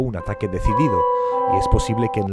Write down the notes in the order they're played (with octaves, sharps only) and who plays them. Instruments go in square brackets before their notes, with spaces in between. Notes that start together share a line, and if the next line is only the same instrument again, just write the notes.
[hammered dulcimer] C5
[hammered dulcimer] B4 C#5 [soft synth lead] B5
[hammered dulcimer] C4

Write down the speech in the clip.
un ataque decidido, y es posible que en